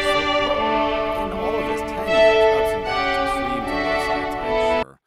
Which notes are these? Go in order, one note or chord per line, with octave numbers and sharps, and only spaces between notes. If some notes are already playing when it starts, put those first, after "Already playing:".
Already playing: D4 G4 D5
A3 D4 A4
A3 D4 A4
D4 A4 E5
C#4 G4 F#5
D4 F#4 A4 E5
B3 E4 A4